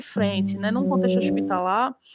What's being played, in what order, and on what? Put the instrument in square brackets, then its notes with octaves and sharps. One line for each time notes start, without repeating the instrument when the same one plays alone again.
[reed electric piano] G#2 G3
[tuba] F#3
G2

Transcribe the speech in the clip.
frente, né, num contexto hospitalar,